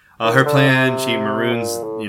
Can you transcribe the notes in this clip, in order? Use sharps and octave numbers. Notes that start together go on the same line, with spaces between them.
D#3
D3
C3
A#2
A2